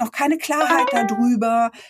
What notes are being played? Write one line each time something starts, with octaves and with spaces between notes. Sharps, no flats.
F#5
E4
B4
C#5
G4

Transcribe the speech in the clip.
noch keine Klarheit darüber,